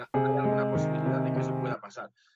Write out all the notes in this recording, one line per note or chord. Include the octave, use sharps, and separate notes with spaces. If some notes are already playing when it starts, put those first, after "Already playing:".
C3 G#4
G#3
D#3
C3
C3